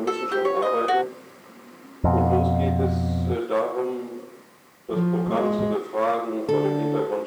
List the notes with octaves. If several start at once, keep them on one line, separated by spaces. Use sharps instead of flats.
A4
G4
C#5
D#5
F#4
F2 B2
F3
G#3
D3 A4